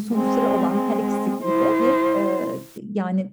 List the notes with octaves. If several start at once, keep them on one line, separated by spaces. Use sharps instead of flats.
G#3 C4
G#3 C4
E4 C5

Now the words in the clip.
sonuçları olan her ikisi gibi bir e, yani